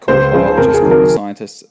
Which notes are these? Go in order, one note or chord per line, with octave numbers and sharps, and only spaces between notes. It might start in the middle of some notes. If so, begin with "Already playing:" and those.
C#2 C5
C#3 F3
F2 A#4
G#4
D#3 F#3
A#4